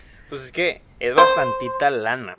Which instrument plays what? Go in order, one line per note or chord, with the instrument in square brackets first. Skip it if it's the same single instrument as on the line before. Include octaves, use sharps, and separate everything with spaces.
[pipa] C5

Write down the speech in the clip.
Pues es que es bastantita lana.